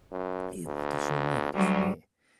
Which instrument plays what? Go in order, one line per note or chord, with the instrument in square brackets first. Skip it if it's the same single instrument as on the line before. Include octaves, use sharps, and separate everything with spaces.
[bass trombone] F#2
D2
[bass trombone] D2 [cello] F#3 G3